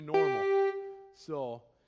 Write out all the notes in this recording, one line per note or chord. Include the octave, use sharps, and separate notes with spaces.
G4